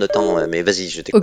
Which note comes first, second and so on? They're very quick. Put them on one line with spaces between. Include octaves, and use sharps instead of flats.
D5 G#4 E4